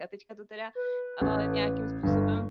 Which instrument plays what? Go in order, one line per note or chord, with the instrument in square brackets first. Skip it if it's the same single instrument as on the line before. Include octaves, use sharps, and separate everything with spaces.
[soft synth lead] B4
[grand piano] A1
G1 G2